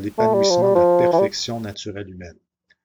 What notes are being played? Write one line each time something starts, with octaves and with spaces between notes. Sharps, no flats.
A3
G3
F3
G3
F3
E3
G3